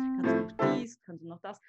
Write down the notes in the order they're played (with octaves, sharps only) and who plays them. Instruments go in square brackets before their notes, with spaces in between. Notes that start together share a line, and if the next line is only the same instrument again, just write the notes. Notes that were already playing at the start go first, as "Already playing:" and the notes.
Already playing: [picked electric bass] C4
[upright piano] A2 F3 A3
D3 G3 C4 E4 A4